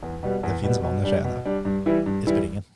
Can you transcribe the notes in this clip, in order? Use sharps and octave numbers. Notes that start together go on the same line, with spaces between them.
E2
B2 G3 B3
E2
B2 G3 B3
B2
G3 D4
B2
G3 D4
G2
E3 G3 E4
G2
E3 G3 E4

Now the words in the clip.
det fins vann i Skienhaug. i springen.